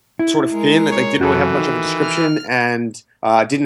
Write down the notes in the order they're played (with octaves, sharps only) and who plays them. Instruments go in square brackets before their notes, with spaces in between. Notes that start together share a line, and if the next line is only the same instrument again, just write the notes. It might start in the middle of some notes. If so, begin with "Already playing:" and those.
[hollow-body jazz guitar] E4
[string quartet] G#3 A#4
[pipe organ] C#5
[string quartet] F#2 [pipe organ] E3 [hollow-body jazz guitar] F#4 A4
[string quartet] D#3
F6